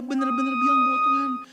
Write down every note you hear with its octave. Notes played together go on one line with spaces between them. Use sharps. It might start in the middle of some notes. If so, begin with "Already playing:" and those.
D#6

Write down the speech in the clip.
benar-benar bilang buat Tuhan,